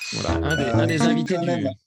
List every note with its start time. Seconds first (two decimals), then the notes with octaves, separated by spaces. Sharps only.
0.01 D#7
0.28 E2
0.50 F#6
0.74 A2
0.89 B6
1.00 A#3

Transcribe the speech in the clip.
Voilà, un des, euh, invités, du,